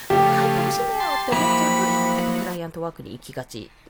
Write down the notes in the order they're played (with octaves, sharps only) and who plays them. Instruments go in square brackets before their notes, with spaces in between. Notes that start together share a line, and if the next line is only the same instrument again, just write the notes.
[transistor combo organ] C#3 F3 A3 [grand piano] G4
[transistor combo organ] A5 C6
[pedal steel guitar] F3 A#3 E4 [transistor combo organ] F#3 [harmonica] B5